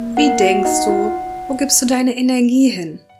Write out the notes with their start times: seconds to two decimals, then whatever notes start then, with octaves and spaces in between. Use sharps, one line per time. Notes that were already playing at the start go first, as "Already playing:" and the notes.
Already playing: A#3
0.17 A#4 F#5
0.41 F#4
0.65 D#4 F#5
0.88 F4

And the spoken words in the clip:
Wie denkst du? Wo gibst du deine Energie hin?